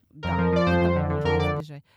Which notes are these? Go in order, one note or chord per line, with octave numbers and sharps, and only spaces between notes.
F2 A#4
F3
F3 D5
F2 C5
F2
D3
D3
F2 A#4
D3 D5